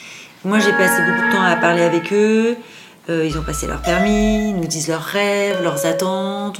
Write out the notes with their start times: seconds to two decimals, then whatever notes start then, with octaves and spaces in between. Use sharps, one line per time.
0.54 A#3 C#4 A#4 A#5 G#6
1.20 A4
1.59 A4
3.31 A#1 E6
3.84 E5 F5
4.05 F1
5.51 C#5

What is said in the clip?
Moi, j'ai passé beaucoup de temps à parler avec eux. Euh, ils ont passé leur permis, ils nous disent leurs rêves, leurs attentes.